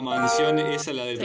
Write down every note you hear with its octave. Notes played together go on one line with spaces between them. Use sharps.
F5
G4
A#4